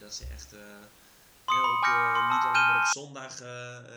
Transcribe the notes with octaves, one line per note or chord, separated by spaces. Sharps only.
C6 D#6 C#7
B5
G#5 D6 F6 G6 A#6 C#7
C6
A5 E6
G#5 F6 G6 D#7 E7 G7